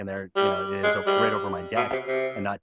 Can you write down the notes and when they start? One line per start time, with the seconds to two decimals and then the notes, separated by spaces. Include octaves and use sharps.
0.36 G3
0.83 G#3
1.07 G3
1.76 B2
1.92 C3
2.08 C3